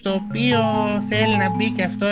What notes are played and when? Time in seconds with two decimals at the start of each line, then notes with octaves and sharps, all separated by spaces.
0.09 G#3
0.31 C#3
0.51 A2 A5
0.64 G#5
0.72 B3 A5
0.93 G#3
1.14 A2
1.22 A5
1.34 A2 G#5
1.55 B3
1.76 G#3